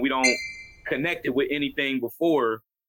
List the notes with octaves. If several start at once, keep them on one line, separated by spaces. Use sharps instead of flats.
C7 D7